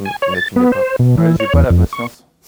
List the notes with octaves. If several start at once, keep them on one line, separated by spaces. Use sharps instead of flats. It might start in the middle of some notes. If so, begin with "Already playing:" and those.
G#5
C#5
A6
B3
C5
B2
E3
C#5
E2
F2
C#6